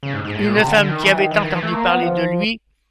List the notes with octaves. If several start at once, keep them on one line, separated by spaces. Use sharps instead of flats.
C#3
G#2
G#2
A2
A#2
C3
D3
D3
D#3
E3
D#3
E3
D#3
E3
A3
A#3
B3
F3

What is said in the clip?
une femme qui avait entendu parler de lui